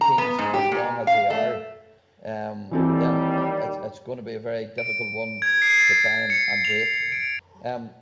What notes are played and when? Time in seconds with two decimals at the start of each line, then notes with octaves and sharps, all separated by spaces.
0.01 A#5
0.18 B3
0.39 G#2
0.54 G4
0.72 A#2
1.07 F5
1.30 A3
2.71 D#2 E3 G3 C4 A4
4.78 D7
5.42 G#6
5.62 C7
5.79 A6
6.30 C#7
6.65 F7
7.12 D7